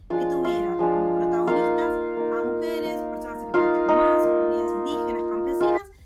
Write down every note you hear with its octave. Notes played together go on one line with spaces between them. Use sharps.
F3 G#3 D4 F4 F5
F4 F5
F3 G#3 D4
A#3 D#4 F4 F5
A#3 D#4
A#3 D#4
A#3 D#4 F4 F5
D#4 D#5
A#3 D#4
A#3 D#4
G#3 D#4 F4